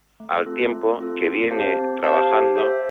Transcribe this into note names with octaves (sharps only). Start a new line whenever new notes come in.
A3
C4 F4 A4
A3
C4 F4 A4
C4
G4 C5 F5 A5
C4
G4 C5 F5 A5
G4
C5 E5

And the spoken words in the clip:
al tiempo que viene trabajando